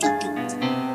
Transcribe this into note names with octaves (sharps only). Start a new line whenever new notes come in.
G2 G#4 F5 A6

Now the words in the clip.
to do it.